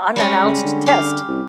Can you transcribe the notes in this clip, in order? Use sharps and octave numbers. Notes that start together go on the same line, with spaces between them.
G3 G#3 C#4
C#3
D3
G4 F5
C2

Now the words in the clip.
unannounced test.